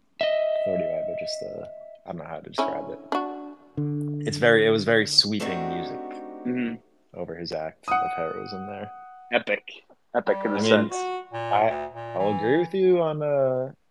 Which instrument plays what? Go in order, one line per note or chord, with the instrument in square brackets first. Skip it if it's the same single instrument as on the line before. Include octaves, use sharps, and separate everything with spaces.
[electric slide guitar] D#5 E5
[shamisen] D3 C#4 E4
D4 F#4
[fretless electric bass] D3
[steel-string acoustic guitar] A3 C4 D4 D#4 F#4 G4
[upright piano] F#5 D#6
[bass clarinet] G3
F4
F#4
A#2
D2
A#2
E3